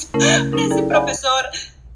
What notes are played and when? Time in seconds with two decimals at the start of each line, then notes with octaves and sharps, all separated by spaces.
0.14 C#3 A3 C#4 E4 A#4
0.52 F#3 C#4 D#4 A#4
0.71 E4 G#4 A4 D5 G5 A#5
0.90 C#5 D5 F5 F#5 G#5 B5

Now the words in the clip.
para esse professor